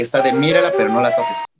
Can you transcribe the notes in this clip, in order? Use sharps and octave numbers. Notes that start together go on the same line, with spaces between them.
G5
A#4
C#5
G4
G5
E5
A#5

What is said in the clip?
está de mírala, pero no la toques.